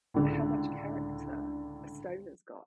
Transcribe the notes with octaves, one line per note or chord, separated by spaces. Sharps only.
C#2 A2 D3